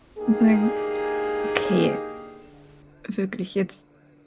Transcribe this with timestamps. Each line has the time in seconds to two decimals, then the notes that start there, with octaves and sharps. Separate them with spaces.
0.18 A#3 D#4 G4 G#4